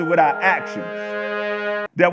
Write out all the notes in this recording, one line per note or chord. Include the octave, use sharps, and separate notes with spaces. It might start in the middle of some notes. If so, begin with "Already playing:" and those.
Already playing: A#4
G#3
C5
D#5
D#5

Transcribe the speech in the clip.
it with our actions. That